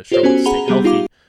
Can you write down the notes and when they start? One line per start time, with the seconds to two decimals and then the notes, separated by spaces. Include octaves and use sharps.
0.12 F4 G4 A4 C5 C#5
0.23 B3 C#4 F#4 C5 G#5
0.45 G#4 F#5 A#5 B5 F7 G7
0.68 G3 B3 G4 G#4
0.84 D#4 F4 G4 F5 D6